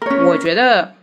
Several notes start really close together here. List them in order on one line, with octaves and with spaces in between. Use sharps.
A#4 C#5 C#4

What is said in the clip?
我觉得。